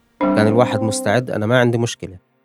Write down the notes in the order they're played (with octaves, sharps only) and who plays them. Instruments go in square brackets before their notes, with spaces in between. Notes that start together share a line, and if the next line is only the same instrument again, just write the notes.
[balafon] G3 D4 [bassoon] C4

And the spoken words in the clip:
كان الواحد مستعد أنا ما عندي مشكلة.